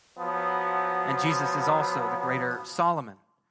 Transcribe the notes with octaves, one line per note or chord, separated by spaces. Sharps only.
F3 F#3 B3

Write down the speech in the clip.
And Jesus is also the greater Solomon,